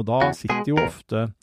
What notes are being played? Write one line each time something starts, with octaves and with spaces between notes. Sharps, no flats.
E2 F#4
B2 G#3 G#4
E2 A#4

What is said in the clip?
Og da sitter jo ofte,